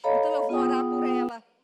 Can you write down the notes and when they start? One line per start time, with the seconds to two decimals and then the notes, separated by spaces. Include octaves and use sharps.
0.04 A4 C#5 D#5 F5 A#5 B5
0.49 B3 F4 G#4 F#5 G5 D#6